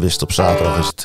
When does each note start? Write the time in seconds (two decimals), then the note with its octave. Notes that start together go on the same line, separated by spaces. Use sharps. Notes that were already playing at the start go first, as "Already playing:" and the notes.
Already playing: D3
0.39 E3 G4 D5 G5
0.48 D3
0.56 E3
0.64 G3
0.74 B3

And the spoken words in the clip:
wist op zaterdag is het